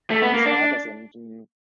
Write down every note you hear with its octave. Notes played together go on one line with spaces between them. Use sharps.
A3
B3
A#3
D4